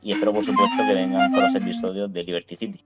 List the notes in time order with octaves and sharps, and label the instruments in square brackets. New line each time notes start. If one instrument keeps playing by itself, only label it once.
[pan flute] D#4
D#4
C4
[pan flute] A#3 [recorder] C6
[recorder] A#5
[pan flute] C4
[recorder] G#5
F5
D#5
F5
[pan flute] A#3